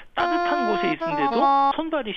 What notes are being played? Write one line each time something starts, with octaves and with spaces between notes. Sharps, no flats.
F4
E4
D4
C#4
A#3
C#4